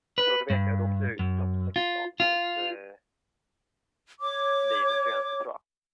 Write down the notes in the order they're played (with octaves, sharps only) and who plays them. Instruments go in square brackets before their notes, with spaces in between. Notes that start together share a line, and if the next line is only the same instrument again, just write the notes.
[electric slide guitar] B4
G2
F#2
F4
F4
[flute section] C#5 D6